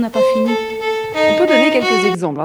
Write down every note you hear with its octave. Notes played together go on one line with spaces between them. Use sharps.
C5
A4
A4
D#4
D#4
F#4